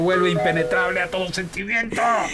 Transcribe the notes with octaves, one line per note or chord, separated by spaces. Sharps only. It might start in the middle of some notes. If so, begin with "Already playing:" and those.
G#4 D#6
D#5 F#5
B4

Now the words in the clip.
vuelve impenetrable a todo sentimiento.